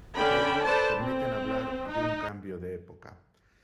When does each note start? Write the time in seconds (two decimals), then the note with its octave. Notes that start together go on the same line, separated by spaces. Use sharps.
0.16 D3 C#4 D4 G5 B5
0.64 A4 B4 C5 D5 A5
0.99 C4
1.88 D#4